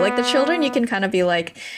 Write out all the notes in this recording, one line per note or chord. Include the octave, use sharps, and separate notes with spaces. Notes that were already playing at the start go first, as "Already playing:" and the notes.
Already playing: B3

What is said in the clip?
Like the children, you can kind of be like,